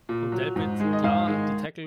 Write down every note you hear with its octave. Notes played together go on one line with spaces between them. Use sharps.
A#2
F#3
G#2
D#3 G#3
D#5
G#2 F5
D#3 G#3